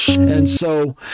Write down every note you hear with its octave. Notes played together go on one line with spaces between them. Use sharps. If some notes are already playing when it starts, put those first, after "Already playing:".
F#2 C#4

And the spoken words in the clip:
And so